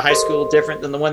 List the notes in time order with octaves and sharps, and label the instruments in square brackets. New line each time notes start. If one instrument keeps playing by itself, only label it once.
[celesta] G4 A4 A#4 C5 D#5 C6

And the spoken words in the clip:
high school different than the one